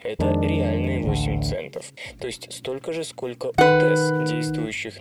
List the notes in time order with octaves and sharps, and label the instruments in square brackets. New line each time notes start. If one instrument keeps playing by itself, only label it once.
[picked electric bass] F2 [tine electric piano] D#3 G#3 D4
[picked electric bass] A1 D2 D3
[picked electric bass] D#3 [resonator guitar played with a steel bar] B4 F#5